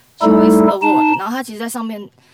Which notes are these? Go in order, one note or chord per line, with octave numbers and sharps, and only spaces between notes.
G3 A3 D#4 E4 A4
D#4 A5